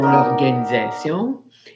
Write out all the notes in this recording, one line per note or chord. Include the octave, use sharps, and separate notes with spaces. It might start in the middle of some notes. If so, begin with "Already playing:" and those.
B3 D4 D#4 A#4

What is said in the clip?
l'organisation,